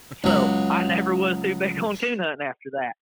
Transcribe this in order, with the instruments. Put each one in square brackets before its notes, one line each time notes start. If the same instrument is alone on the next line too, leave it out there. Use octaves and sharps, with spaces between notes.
[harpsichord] C#2 F#3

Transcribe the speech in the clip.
so I never was too big on coon hunting after that.